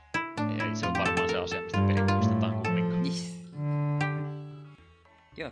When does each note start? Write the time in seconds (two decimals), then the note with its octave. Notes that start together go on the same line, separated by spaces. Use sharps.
0.14 E4
0.37 A2 D4
0.60 E4
0.82 F2 F4
0.95 G4
1.05 A4
1.17 A4
1.29 A#4
1.51 A4
1.74 G2 F4
1.97 A#3
2.08 F4
2.19 A2
2.64 F3 A4
3.55 D3
4.01 G4